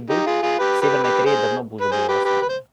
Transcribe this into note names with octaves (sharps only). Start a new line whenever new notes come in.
D#4 G4
F4 G#4
F4 G#4
G4 B4
G4 B4
G4 B4
G#4 C5
B4
G#4 C5
G4 B4
G4 B4
B4
C5